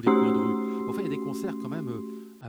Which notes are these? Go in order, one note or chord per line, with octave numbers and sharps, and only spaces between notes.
A3 C#4 F#4 G4 C6 C7